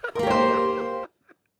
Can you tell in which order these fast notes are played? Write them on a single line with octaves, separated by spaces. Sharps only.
A#4 A#3 G4 C#5 C5